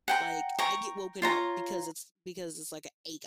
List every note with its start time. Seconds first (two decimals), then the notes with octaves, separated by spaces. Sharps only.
0.08 F#5 G5 A#5
0.59 G5 A#5 C#6
1.22 F4 C#5 A#5